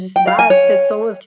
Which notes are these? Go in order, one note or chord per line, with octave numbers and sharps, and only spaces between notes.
G5
F5
G#5
C#5